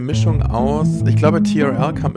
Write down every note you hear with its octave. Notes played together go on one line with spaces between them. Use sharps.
A2
C2
A3
E3
A2
G#3
C4
D#3
G1